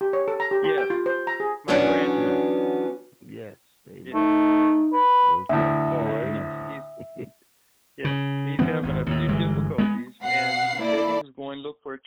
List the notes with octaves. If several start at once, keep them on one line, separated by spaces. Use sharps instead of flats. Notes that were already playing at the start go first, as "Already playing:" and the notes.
G4
C#5
A4
A#5
G4
G4
G5
F4
C5
A#5
G#4
E3 F#3 B3 C#4 D4 F#4
A3 D#4
B4
D2 A2 E5
C#3
D#3 E3 B3 C4
G#1 F2
D#2 A2
G1 E3 G#3
G#3 B3
B2 F5 F#5 C7
A#3 E4 A4 D5